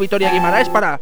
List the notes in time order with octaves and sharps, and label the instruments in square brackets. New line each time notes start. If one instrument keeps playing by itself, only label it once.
[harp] F2 F#4 G#5 [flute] A5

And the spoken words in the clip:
Vitoria Guimaraes para